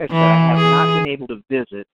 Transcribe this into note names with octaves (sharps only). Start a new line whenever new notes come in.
E3
G#4